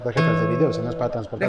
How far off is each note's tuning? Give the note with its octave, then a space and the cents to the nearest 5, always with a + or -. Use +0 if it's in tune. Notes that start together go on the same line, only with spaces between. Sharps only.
E3 -5 C#5 -25